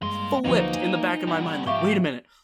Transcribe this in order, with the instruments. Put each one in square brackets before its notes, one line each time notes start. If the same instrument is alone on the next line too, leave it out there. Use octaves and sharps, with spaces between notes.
[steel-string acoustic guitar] G2 G#3 [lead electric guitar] A#3 C6
[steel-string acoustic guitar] D2 F3 F#3 [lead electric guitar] A#3 [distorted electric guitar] D#4 [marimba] B4 C5
[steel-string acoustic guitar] G#5
[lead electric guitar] G3 B3
[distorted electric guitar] G#2 F3 [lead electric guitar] G4 [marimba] E5 F5 C#6